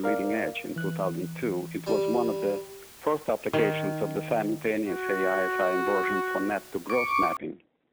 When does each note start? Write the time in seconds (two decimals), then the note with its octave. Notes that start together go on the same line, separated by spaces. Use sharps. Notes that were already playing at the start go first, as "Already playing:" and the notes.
0.04 A#4 D5 F5
0.76 E3 F#6
1.87 G3
3.53 D#3
4.87 F#4
6.90 C#6 D6